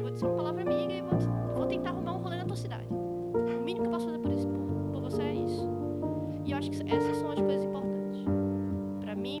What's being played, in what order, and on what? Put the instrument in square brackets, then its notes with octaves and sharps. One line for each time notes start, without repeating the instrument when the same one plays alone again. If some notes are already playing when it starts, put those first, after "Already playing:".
Already playing: [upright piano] A#2 G#4
F3 C5
C4 D5
A#1
D5
C4 C5
F3
A#1
F3
A#3 A#4
A#3
G2
G1
A#3 G#4
F4
A#3 F4
D4
D#3 D#4
G2
D3 A#4
G3
G3
G2
G2
G3